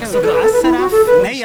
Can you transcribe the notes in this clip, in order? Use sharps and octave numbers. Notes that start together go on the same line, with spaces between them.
B4
A4
B4
A4
B4
E4
F#4
A4
B4